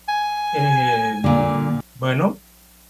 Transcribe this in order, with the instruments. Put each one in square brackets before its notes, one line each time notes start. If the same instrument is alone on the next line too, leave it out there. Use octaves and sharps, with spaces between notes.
[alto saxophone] G#5
[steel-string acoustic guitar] A#2 D3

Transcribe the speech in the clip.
eh, bueno,